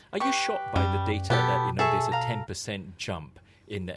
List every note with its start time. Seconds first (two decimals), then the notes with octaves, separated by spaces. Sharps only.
0.20 G4 B4 C#6
0.76 F#2 G3
1.30 B2 B3 G4 A4
1.79 G#4 A4 E5 C#6
2.12 F5 A#5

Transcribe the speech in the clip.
Are you shocked by the data that you know there's a 10% jump in the